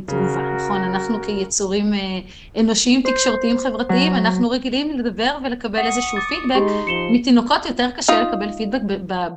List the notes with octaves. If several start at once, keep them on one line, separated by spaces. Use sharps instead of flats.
C#3 F#4 A#4
C5
F#3
F#5 C#6 D#6
D6 A6
G#3 D#4 G4 C6
F3 C#7 E7 G7
D#4 F4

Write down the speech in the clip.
תגובה, נכון? אנחנו כיצורים אה, אנושיים, תקשורתיים, חברתיים, אנחנו רגילים לדבר ולקבל איזשהו פידבק. מתינוקות יותר קשה לקבל פידבק